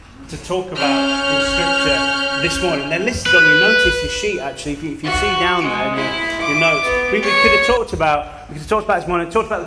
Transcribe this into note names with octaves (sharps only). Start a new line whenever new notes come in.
C#4 F6 G6
B4
F#4
G#3
E4
D6
B3
C#5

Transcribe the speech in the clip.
to talk about in Scripture this morning. They're listed on your notice sheet, actually, if you, if you see down there in your, your notes. We, we could have talked about, we could have talked about this morning, talked about